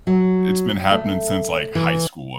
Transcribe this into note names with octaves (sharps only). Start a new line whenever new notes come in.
F#3
A3
E3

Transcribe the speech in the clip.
it's been happening since like high school.